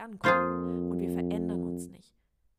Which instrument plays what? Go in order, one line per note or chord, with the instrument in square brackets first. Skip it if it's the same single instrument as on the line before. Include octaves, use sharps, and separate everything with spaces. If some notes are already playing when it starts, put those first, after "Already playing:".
[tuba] F2 [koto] A#3 F4 G#4 C5